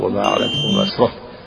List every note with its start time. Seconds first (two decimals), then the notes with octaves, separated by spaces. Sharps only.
0.09 B3
0.24 E4 F7
0.38 B3 G7
0.53 D3 G7
0.68 G3 G7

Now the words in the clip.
وما أعلنت وما أسرفت